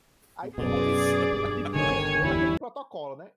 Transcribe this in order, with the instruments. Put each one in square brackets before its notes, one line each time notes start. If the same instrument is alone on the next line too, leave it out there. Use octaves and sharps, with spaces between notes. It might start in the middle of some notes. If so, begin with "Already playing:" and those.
[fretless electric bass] F#2 B2 [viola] G#4 D5
[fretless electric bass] G2
[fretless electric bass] G1 D3 D#3 [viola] C#5 G#5
[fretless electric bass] E2 G3 [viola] E4